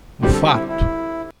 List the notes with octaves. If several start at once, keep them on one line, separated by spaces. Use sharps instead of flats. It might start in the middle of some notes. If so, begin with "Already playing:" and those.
D3 G3 C4 G4
A4
G4
E4
E4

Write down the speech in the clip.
o fato?